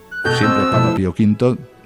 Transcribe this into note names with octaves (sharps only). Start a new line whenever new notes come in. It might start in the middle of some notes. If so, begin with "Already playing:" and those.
F#6
B2 A4 G6
C4 E6
B2 F3 A3 E4